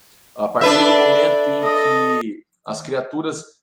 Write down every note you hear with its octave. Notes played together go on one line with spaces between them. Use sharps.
D4 A4 B4 E5
A4 D#5